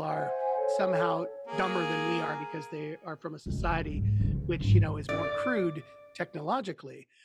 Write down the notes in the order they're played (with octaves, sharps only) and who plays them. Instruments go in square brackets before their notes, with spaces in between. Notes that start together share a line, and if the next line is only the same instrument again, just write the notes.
[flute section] C5 E5 F#5 G#5
A4 C#5
[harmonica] A#3 G#4
[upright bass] F1 D#4
E2
B1 G#2
C#3 E3
G#2 E3
[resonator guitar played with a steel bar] D5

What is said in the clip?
are somehow dumber than we are because they are from a society which you know is more crude technologically,